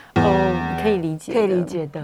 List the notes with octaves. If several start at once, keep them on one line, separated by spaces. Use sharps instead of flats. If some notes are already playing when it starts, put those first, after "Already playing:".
E2